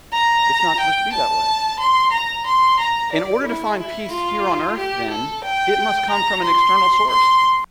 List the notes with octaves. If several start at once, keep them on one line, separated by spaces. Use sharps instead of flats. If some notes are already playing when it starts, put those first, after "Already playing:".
A#5
G5
A5
C6
A#5
C6
A#5
D5
E4
E4
F4
G4
A4
G5
A#5
C6
C6